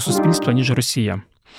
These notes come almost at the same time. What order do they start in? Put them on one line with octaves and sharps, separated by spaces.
G3 F4 D4 G4 D#4